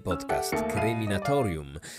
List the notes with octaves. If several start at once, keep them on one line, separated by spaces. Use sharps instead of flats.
C#4 E6
G4 A4 E5 F#5 G5
D#2 A3 A#3 A4 C#7
B2 E5 F5 D#7
G3 D#5
D5 F5